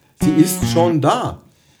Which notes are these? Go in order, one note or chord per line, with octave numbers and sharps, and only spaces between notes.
F#3
A#2